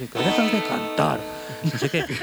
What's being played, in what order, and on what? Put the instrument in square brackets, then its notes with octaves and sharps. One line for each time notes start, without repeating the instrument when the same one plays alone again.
[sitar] A3 B3 D#4